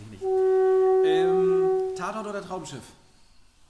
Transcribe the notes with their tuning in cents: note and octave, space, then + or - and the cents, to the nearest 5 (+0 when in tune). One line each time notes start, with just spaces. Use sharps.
F#4 +35